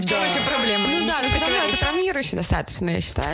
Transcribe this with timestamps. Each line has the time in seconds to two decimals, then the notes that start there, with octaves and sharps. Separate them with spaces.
0.09 E4
0.21 F#4
0.33 G#4
1.24 G#4
1.46 F#4
1.69 F#4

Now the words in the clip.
В чем вообще проблема? Ну да, но все равно это травмирующе достаточно, я считаю.